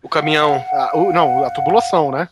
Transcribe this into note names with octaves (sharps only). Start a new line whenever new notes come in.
F5 F#5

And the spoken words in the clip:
O caminhão. a- o- não, a tubulação, né?